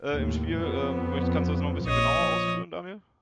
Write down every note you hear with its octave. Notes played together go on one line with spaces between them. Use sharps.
D#2 A2
F2 B3
A#1 C#5 D#5
F3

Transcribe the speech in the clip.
äh, im Spiel. Ähm, kannst du das noch ein bisschen genauer ausführen, Daniel?